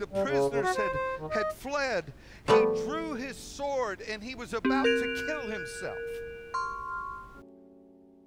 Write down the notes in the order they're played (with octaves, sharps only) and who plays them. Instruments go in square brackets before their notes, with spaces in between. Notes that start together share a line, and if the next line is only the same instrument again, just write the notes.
[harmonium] G3
C#3
C#3
F#4
C5
C5
D#3
D#5
[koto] F3 G3 A3 B3
[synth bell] C4 G4
A#4 F#6 G#6 D7 F7
C6 C#6 F6